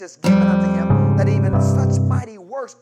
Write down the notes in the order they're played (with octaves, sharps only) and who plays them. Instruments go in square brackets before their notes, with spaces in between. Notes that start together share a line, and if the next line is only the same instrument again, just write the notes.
[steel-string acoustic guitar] F2 G3
[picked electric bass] G#2 C#3
G2 C3